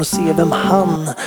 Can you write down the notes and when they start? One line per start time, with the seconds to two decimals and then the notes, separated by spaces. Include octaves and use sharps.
0.13 G3
0.38 A4
0.64 G3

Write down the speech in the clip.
och se vem han